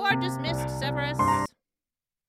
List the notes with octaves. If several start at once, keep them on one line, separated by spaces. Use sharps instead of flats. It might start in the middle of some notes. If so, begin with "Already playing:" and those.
Already playing: A#3
C3
C2
C2
G2 C6
A#5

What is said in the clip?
are dismissed, Severus.